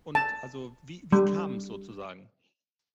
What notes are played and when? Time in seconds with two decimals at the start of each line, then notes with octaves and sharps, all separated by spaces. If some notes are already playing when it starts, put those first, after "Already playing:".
0.15 A5
1.12 G3